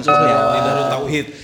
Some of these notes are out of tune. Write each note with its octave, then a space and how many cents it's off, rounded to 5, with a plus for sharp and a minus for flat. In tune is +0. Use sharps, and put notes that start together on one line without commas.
D5 -10 F#5 +0 D#6 +40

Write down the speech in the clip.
di Kurniawan. Darut Tauhid.